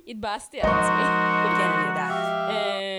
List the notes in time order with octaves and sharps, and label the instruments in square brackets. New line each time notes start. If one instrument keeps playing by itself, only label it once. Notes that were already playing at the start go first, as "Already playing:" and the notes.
[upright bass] F3 G#3 [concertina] D#4 A#4 C5 [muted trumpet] F#4 [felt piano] D#5 C#6
[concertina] G4 E5 F5